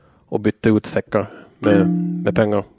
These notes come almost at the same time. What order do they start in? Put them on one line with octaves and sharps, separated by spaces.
D4 E4 F3